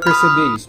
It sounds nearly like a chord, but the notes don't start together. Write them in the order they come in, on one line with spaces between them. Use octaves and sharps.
F6 B5 D#6